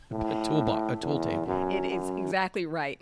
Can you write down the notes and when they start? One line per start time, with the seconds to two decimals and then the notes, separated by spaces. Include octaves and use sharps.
0.12 A2
1.03 E2
1.47 F#2
1.91 F#2